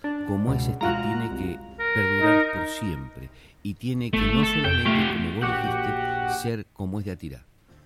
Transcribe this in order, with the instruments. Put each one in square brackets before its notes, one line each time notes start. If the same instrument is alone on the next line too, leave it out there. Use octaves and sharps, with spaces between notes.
[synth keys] D4
C#2 B2
[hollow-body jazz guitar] G#3 F4 F#4 [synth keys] A#5 F#6
[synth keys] C2
[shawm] A#4
[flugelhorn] D#4
[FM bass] G1 [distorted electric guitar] A3
[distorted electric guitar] A4
[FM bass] F2 [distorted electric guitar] G5
[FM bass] A3 [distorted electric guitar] F4 G4
[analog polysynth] A#1 F#4 G4 F#5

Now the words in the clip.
como es este tiene que perdurar por siempre y tiene que no solamente, como vos dijiste, ser como es de Atirá.